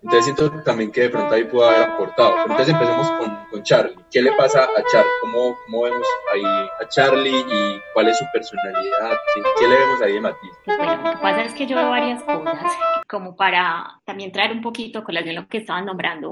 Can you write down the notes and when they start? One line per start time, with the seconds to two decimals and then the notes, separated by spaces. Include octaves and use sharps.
0.07 F4
1.14 D4
1.67 E4
2.19 F4
2.29 F4
2.37 E4
2.50 D4
2.56 E4
2.72 E4
4.28 A4
4.33 G#4
4.49 A4
4.68 A4
4.85 B4
5.91 B4
6.01 C5
6.09 B4
6.27 D5
6.44 E5
6.97 F5
7.09 C5
7.15 D5
7.32 C5
7.51 D5
8.04 F5
8.57 F5
8.74 E5
8.92 E5
9.10 D5
9.27 D5
9.45 C5
9.56 A4
9.63 B4
10.69 G#4
10.79 D4
10.87 E4
11.05 E4
11.22 D4
11.76 E4
11.82 D4
11.97 D4
12.28 D4
12.46 E4
12.64 F4
12.81 E5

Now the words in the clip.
Entonces siento también que de pronto ahí pudo haber aportado. Pero entonces empecemos con, con Charlie. ¿Qué le pasa a Charlie? ¿Cómo, ¿Cómo vemos ahí a Charlie y cuál es su personalidad? ¿Qué, qué le vemos ahí de Matiz? Pues bueno, lo que pasa es que yo veo varias cosas, como para también traer un poquito con lo que estaban nombrando.